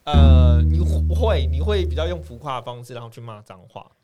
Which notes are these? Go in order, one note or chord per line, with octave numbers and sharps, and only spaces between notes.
D#2 D#4